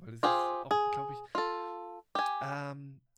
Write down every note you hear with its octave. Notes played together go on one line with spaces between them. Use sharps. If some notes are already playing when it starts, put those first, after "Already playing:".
F4 G4 G#4 C5
G#4
F4 A4
G4 G#5